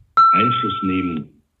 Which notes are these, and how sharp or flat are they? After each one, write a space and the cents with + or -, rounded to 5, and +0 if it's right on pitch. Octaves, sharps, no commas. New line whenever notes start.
E6 +25